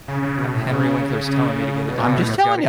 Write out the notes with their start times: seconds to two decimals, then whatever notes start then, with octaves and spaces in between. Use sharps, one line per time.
0.08 C#3
0.22 C#3
0.38 B2
0.53 A2
0.68 C#3
1.88 B2
2.02 B2
2.18 A2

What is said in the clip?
Uh, Henry Winkler's telling me to get a dog. I'm just I've telling you.